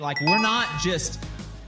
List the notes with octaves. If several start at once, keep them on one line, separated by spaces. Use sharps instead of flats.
B6
A5
D6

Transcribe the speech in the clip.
Like we're not just